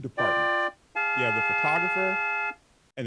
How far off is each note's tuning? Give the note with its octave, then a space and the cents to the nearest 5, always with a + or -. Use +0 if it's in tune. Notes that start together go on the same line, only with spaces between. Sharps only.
F4 +0 D5 +20 G5 +0
G#4 -30 F5 +0 A5 -35